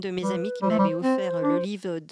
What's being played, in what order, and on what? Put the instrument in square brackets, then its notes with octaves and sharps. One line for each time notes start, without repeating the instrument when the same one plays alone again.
[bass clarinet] G3 [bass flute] B4
[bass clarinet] G3 [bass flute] C5
[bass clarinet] A3
G3
[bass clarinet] C4 [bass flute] C5
[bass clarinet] D4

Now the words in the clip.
de mes amies qui m'avait offert le livre,